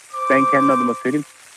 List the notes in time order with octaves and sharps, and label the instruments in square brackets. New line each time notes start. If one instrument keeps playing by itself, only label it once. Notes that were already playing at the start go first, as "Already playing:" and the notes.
[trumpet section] C5 D6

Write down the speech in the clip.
Ben kendi adıma söyleyeyim.